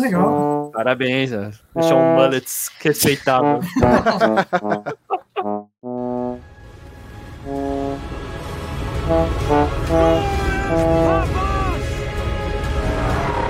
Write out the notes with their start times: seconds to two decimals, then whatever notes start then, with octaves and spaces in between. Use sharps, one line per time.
0.16 D3
1.78 E3
3.40 D3
3.81 B2
4.22 A2
4.62 G#2
5.44 G#2
5.84 B2
7.45 C#3
9.09 E3
9.50 D3
9.90 E3
10.70 E3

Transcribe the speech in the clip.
legal. Parabéns, né? Deixou um mullet respeitável.